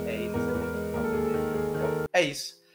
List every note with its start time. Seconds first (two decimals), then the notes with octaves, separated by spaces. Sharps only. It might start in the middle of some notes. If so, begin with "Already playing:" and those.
Already playing: E2 G#3 A#4
0.15 G#3
0.34 E2 A#4
0.48 B4
0.54 E2
0.62 A#4
0.74 G#3
0.94 D#2 A#4
1.04 A4
1.13 D#2 G#4
1.24 A4
1.34 D#3
1.54 D#2 G#4
1.74 D#3
1.80 A4
1.84 A#4